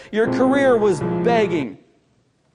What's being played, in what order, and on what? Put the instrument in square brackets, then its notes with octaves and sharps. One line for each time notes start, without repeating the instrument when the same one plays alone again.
[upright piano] C2 A#2 G#3 [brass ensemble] C4
[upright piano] C2 A#2 G#3 [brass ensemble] F3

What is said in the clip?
Your career was begging.